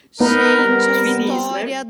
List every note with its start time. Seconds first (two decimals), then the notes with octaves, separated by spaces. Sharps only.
0.20 B3 D#4 A#4 B4
0.62 G3